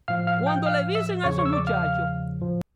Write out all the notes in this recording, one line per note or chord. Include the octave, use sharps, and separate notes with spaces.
A2 F3 F5 F6
F5 F6
G5 G6
F5 F6
E5 E6
E2 C#3 F3 C#5 C#6
C#5 C#6
E6
D5 D6
F5 F6
A2 F3